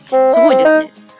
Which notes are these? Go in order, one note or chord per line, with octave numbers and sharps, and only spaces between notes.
C4
E4
C4
D#4